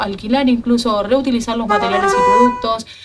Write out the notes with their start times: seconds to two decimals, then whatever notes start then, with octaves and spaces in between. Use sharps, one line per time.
1.69 G#4
1.80 A#3
1.91 F#4
2.02 G4
2.13 B4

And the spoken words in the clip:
alquilar incluso, reutilizar los materiales y productos,